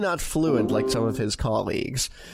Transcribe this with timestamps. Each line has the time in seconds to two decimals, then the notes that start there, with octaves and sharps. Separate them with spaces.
0.47 A#2
0.52 E2
0.57 G#2
0.63 F3
0.68 C3